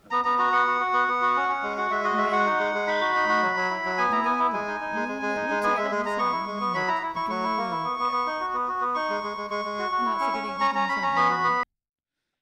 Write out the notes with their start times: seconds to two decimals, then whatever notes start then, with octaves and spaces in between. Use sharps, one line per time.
0.11 B3 A#5
0.24 B3 A#5
0.39 F#4 A#5
0.53 B3 F#5
0.67 F#4
0.80 F#4
0.93 B3
1.08 B3
1.22 F#4
1.36 C#4
1.49 C#4
1.62 G#3
1.77 F#4 F#5
1.91 G#3 E5
2.04 F#4 D#5
2.18 G#3 E5
2.32 F#4 F#5
2.46 D#4
2.59 G#3
2.74 G#3
2.87 D#4 B5
3.01 F#4
3.15 D#4
3.29 F#4
3.42 F#3
3.56 F#3
3.70 E4
3.85 F#3
3.98 B3 G#5
4.11 E4 A#5
4.25 B3 G#5
4.39 E4
4.53 G#3 G#5
4.68 D#4
4.81 D#4
4.95 G#3
5.08 G#3
5.22 G#3
5.36 D#4
5.50 G#3
5.63 B3 G#5
5.77 G#3 E5
5.91 G#3
6.05 G#3 A#5
6.19 B3 C#6
6.32 E4
6.46 G#3
6.60 B3
6.74 F#3 B5
6.88 E4 A#5
7.02 E4
7.16 E4 C#6
7.29 F#3 C#6
7.43 E4
7.57 A#3
7.71 E4
7.84 B3
7.99 B3
8.12 B3
8.26 D#4
8.41 F#4
8.53 B3
8.68 F#4
8.81 B3
8.95 D#4 C#6
9.09 G#3
9.23 G#3
9.37 G#3
9.50 G#3 C#6
9.65 G#3
9.79 F#4
9.92 F#4
10.06 E4
10.20 C#4
10.33 C#4
10.47 C#4
10.61 C#4 A#5
10.75 C#4 A#5
10.89 C#4 B5
11.02 C#4 A#5
11.16 B3 B5
11.30 F#4
11.44 B3